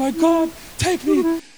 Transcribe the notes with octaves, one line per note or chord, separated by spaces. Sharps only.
E4
G4
F#4
E4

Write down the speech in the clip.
like, God, take me.